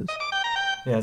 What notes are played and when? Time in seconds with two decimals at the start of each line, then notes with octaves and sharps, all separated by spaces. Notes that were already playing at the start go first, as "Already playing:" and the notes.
0.08 D#5
0.20 D6
0.32 G5
0.44 A#5
0.56 G5